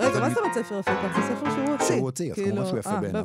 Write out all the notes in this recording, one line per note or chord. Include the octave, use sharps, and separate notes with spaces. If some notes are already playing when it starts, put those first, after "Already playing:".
F4 C5 C#5
F3 A#5
G#1 F2 B4 F#5 A5
G#2 F#3 C#4 C6
A2 D3
C4 D#4 G4 A4 A#4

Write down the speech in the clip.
רגע, מה זאת אומרת ספר יפה כל כך? זה ספר שהוא הוציא. שהוא הוציא, אז כמובן שהוא יפה אה, בעיניו.